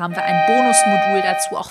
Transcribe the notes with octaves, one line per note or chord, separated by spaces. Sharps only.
D#5 G5